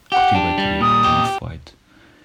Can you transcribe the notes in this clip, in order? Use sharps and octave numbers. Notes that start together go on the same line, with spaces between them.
G4 F#5
D4
G3
A#2 D#6
G4